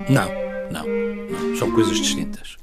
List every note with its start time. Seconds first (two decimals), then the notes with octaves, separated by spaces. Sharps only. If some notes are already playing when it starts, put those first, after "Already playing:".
Already playing: G3
0.13 C#5
0.37 C5
0.83 G#3 A#4
1.29 A#3 G4
1.64 F4
1.75 G#3 E4
1.98 C#4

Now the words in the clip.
Não, não. Não, são coisas distintas.